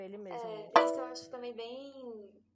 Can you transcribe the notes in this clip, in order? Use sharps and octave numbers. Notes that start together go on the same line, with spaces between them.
E4 B4 D5